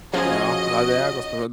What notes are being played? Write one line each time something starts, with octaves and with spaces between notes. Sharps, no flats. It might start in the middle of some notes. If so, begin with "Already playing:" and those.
F3 F#3 C#4 F4 G#4 D#5 G#5